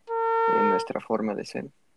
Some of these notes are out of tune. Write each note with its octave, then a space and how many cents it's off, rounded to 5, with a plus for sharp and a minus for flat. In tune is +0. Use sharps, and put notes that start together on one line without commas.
A#4 -40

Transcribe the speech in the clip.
eh, nuestra forma de ser,